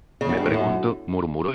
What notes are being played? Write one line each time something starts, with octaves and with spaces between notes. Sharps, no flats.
C#3
E2
G2
A2
F#2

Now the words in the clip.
Me pregunto, murmuró